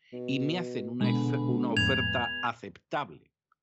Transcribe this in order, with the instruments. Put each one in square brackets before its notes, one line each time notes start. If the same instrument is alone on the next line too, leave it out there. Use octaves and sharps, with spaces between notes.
[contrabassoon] B2
[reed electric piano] B2 [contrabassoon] D3 [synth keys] G#3 B3
[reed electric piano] F2 A2 [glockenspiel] G#6 F7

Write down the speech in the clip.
y me hacen una, oferta aceptable,